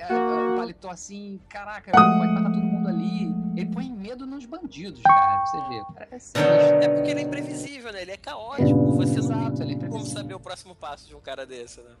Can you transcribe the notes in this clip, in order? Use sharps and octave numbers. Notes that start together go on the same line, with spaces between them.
A#3 F#4
F3 G#3 A3 F#5 D#6
G5 C#6
B2 D3 D#3 F#3 D#5 G5
G2 A#2 C#3 G3 B3